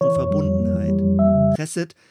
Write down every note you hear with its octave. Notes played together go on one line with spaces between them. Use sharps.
E3 C#5
F2
G3
F2
A#3
E3
G3
F2
G3 E5
C#3